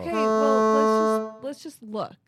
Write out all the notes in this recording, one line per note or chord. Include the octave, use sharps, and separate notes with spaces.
A3